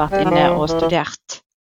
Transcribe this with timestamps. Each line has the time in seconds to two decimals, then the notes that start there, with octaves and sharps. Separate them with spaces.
0.12 G3
0.24 F#3
0.31 F3
0.68 E3
0.81 E3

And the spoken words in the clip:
vært inne og studert?